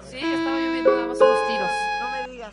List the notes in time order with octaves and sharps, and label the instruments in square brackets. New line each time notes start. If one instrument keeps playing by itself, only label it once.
[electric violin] E4
[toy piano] G#4 C5
[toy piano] A4 C5 C6 [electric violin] G#5